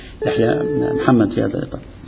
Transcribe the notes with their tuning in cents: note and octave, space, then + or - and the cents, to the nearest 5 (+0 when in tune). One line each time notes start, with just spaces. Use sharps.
A4 -20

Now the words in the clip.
يحيى محمد في هذا الإطار.